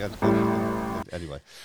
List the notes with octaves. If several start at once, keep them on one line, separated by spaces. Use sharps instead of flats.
A1 A2 G3